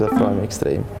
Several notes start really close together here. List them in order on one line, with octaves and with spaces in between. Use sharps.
A4 C4 A#3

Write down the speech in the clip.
Da freue ich mich extrem.